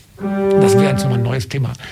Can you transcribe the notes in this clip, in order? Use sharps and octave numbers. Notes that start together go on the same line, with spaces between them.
G3